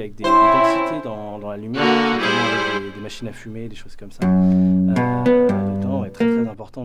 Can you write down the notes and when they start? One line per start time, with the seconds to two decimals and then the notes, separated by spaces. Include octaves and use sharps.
0.24 C4 C#4 E4 C5
1.78 D3 A#3 F#4
2.18 G3 E4 G#4 C5
4.22 F#2
4.96 B2
5.26 B3
5.49 G2
6.20 A#3